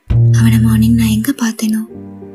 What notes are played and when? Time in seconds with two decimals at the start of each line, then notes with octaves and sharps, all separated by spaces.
0.10 D#2 A#2